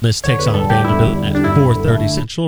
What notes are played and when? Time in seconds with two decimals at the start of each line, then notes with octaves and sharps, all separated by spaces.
0.24 D3 C#5
0.39 E2 B4
0.54 G3 A4
0.69 E2 G4
0.84 D3 E4
0.99 E2
1.15 G3
1.30 E2 D4
1.44 G2 E4
1.60 G1
1.75 D3
1.90 A3